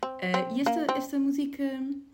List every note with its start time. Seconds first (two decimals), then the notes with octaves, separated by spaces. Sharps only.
0.03 C4
0.34 C4
0.66 A#3
0.89 C4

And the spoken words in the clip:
e esta, esta música